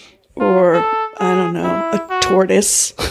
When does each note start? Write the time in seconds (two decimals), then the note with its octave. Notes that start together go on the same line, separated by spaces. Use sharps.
0.40 F4
0.74 A4
1.20 G#4
1.64 E4
2.10 F#4